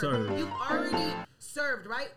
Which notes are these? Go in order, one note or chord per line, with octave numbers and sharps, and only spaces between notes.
A2 B4 F#7
G2 D4
A#5 C6
A#3 C4 D4 D#4 A6
A1 F3 A4 F7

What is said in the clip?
serve. You've already served, right?